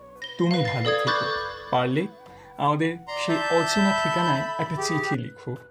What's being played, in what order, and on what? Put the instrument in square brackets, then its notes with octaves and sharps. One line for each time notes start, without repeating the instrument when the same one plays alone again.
[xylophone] A#6 G7
B4 F5
A6 C7
A4 D5 D#6 G#6
B5 C#6 D6 F#6 G6 A6
[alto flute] D5 [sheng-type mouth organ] A#5 C6
[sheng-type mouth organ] E5 A5 G6
[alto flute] B5
[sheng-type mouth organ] G4 [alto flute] G#4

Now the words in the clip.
তুমি ভালো থেকো। পারলে আমাদের সেই অচেনা ঠিকানায় একটা চিঠি লিখো,